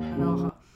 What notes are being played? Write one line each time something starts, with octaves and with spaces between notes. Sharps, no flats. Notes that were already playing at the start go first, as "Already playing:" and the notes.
Already playing: D#2
C#3 F3